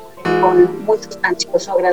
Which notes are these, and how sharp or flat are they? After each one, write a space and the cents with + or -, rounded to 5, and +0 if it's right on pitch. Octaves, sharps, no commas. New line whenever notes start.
E3 +0 G#3 +0 F#4 -40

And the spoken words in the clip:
con muy sustancioso.